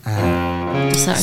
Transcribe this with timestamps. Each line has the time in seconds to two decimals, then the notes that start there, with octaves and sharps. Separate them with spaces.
0.16 F2
0.71 C#3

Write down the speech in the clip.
Uh, The Saturdays.